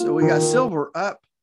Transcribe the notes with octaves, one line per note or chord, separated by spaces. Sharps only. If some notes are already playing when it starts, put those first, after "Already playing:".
Already playing: A#3 F4
D#3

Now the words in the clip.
So we got silver up